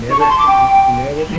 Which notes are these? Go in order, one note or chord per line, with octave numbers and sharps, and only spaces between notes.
C#6
A5
C6
D6
G5